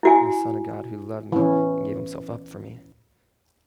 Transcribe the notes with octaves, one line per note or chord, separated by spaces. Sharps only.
E4 F#4 G#5
E3 C#4